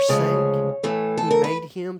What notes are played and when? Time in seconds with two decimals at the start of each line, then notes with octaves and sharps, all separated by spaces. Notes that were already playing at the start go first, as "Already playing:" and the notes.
Already playing: C#5
0.09 D2 C#3 F3 G#3
0.83 A2 E3 A3
1.18 A4
1.31 A#4
1.44 B4